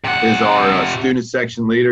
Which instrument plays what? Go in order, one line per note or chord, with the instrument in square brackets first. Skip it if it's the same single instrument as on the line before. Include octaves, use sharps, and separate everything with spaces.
[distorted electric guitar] C3 F#5